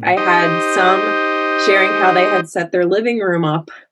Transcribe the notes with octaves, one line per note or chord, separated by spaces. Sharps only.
D#4 G4 C5 D#5